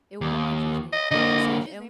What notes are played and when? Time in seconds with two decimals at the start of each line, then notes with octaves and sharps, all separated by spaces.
0.21 D#2
0.93 D#5
1.11 D3 A#3 D#5